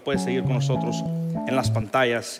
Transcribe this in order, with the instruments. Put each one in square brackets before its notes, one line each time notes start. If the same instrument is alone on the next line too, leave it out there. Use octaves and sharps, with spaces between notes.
[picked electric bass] F#3 C#4
C#3
E3 A3 C#4
E3
A3 D4
A2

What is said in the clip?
puedes seguir con nosotros en las pantallas.